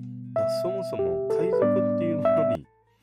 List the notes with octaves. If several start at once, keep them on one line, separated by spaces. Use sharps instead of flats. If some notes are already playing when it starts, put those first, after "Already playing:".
Already playing: B2 G3 B3
E5
G4
A4
B4
A2 G3 B3 D4 D5
E5